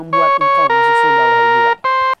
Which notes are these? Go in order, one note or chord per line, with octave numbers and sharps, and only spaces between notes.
C#5
C#5
A#4
C5